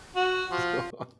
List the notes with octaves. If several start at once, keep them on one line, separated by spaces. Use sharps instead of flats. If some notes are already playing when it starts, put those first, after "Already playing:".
F#4
F3